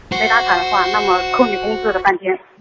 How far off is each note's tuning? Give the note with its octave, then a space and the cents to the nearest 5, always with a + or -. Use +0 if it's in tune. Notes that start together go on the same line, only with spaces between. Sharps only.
F#4 +0 C5 +0